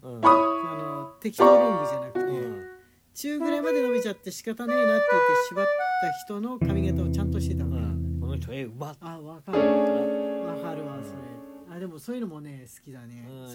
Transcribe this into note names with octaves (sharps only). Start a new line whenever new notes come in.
E4 C#5 B5 C#6 D#6
F4 G4 D5 A#5 C#6
F#4
E4
B4
D5
B4
D5
F#5
E2 C3 E3
A3 C#4 D4 G#4